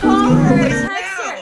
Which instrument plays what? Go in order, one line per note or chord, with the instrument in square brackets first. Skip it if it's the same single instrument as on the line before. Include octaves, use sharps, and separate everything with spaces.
[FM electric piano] B3 D#4 F#6 [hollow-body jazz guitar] G4
[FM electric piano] B3
[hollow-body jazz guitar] D#3 F3
[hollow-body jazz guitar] C#3 G#3 [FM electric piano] G3 C4 B4
[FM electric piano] C4
[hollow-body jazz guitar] A#3 D4 [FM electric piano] G6 A#6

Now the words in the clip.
call Let's go to her, her place text now.